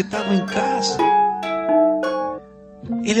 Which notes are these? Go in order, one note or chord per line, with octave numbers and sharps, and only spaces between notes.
A#3 C#5 F6
A#4 G#5 G6
F4 G#4 G#5
E4
D#4
C5 G#5 C#6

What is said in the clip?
estavam em casa. Ele